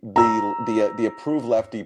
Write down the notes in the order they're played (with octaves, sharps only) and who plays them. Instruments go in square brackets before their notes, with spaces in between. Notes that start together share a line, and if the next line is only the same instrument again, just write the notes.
[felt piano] A#5 E6